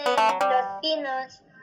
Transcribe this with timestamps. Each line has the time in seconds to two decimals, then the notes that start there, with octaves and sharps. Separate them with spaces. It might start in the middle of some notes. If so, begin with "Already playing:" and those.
0.06 B3
0.18 A3
0.29 F#3
0.41 G3